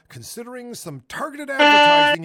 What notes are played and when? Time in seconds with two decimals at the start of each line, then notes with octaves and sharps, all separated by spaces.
1.59 D4